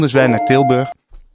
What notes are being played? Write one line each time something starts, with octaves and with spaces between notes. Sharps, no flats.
A4
D#4
F5